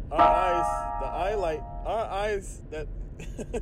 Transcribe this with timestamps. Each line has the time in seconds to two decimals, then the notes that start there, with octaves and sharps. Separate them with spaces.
0.19 D#5 F5 G#5 A#5 D6 E6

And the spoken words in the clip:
our eyes, the eye light, our eyes that